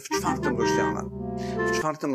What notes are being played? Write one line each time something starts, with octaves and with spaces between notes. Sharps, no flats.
D2 C3 D#3 G3 D#4 G4
C4 D#4
D4 F4
D#4 G4
D2 C3 G3 A#3
F4 A4